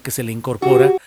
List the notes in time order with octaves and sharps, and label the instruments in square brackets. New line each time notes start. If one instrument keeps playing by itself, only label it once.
[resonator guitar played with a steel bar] F#4 [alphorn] G4